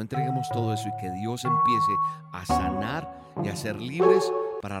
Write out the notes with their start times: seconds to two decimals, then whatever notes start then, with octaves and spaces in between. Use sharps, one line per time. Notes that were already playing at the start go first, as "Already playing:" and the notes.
0.14 D3 F#5
0.51 A2
1.45 D#3 C#6
2.49 D#2 B3 C#4 F#4 C#5
3.36 G2 D3 F3
4.00 F#4 G4 A4 C#5 G#5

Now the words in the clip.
entreguemos todo eso y que Dios empiece a sanar y a ser libres para